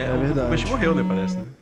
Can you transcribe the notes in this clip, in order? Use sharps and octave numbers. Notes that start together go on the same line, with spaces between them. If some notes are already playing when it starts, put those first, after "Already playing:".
Already playing: E1
E1
F#3